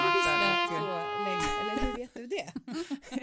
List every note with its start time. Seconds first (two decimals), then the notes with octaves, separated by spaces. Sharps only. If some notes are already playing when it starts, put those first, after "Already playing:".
Already playing: F4
0.69 G#4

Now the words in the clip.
du vissla och, så länge, eller hur vet du det?